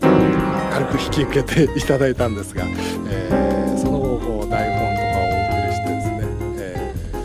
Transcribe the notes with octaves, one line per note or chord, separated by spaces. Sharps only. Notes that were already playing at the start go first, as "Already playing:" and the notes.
D#3 E3 F#3 G3 C4
F1
G#1 G3 C4 C#4
G#2 F5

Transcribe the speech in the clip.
まあ、軽く引き受けていただいたんですが、えーその後こう台本とかをお送りしてですね、え